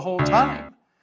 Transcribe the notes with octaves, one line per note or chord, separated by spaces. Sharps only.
D2